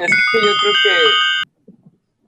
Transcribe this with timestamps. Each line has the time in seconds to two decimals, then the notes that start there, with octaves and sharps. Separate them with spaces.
0.08 C#7
0.12 F#6 C7
0.27 D#6
0.43 D#6 G7
0.59 D#6 G7
0.75 G6 F#7
0.90 G6
0.99 G7
1.05 D#6 F#7
1.21 G6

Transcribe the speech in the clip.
Es que yo creo que.